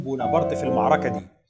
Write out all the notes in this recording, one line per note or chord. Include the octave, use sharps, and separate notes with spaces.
F#2 E3 D5 F#5
C5 E5
F#2 E3 A4 C5